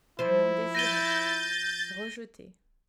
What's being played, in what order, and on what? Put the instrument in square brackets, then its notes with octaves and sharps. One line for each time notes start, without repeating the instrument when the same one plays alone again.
[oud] F3 C5 [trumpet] E4
[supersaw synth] G6 A6 [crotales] A#6 D#7 G7